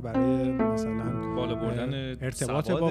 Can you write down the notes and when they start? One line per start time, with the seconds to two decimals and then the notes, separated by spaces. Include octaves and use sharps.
0.14 C4
0.59 A3
1.03 A2 E3